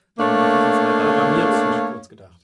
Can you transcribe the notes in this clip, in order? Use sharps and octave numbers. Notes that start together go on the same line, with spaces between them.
A3 A#3 D4 C#5 F5